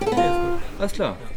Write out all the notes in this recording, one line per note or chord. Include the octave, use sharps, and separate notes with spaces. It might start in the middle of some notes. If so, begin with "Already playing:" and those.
G4
A4
B3
F4